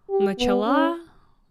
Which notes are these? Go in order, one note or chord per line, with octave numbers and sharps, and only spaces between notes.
G4
B3
C#4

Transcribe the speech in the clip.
начала